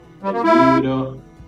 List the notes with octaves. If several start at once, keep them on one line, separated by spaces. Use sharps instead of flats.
G3
A#3
E4